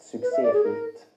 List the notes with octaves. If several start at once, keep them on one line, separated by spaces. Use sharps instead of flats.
B4
E5
D5
G#4
A#4